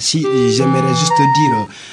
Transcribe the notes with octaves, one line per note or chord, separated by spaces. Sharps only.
G4
E3
A#5